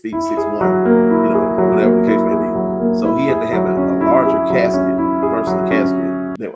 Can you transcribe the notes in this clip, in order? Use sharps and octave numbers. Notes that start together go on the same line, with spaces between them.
E4
G#4
F#3
A#3
E4
G#4
F#3
A#3
E4
G#4
F#3
A#3
E4
G#4
F#3
C#4
E4
G#4
F#3
C#4
E4
G#4
F#3
C#4